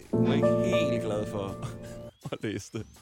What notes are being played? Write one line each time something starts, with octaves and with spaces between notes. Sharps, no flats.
A#2 F3 A3
D5
D5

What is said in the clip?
hun var ikke helt glad for at læse det.